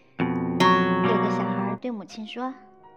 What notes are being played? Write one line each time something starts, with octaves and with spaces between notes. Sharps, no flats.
F2 B2
F#3
B2 G3 A#3